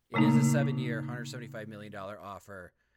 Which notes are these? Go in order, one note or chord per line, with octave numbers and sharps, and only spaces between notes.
A#2 C#3 A3 A#3 D#4